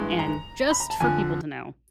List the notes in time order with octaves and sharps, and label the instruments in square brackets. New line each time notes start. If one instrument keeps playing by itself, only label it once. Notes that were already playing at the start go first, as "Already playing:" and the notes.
Already playing: [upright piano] G2 E3 G#3
A#5
B5
A#5
A5
F2 D3 F3 G#5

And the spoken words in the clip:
And just for people to know,